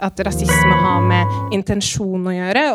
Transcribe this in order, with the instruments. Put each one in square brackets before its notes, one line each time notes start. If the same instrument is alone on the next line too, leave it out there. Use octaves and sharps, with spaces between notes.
[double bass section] D#2 F3
[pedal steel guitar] B4 C#5 B5
[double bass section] F2 G#2 C#4